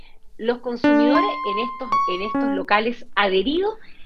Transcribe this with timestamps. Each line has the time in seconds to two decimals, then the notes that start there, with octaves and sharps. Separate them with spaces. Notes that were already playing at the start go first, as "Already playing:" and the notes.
0.84 D4
1.15 C6
1.92 C#6
2.34 C#4